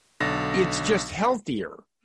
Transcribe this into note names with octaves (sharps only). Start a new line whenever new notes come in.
B1 D3 A6 A#6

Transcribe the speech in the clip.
it's just healthier